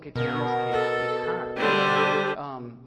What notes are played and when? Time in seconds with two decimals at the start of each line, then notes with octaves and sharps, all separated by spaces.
0.16 B2 A#4
0.71 A4
1.56 D3 G3 G4 C5